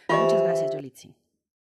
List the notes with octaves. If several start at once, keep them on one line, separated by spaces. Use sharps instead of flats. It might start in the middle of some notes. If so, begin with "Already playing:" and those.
C3 E3 F4 G4 D#5 E5